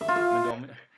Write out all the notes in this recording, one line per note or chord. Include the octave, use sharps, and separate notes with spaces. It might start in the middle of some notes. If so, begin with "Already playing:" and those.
E5
F4
F5